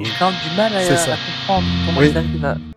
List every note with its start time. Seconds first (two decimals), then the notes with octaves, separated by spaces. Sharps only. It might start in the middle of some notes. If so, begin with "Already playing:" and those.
0.05 C3 A#3
1.57 F2
2.04 D#2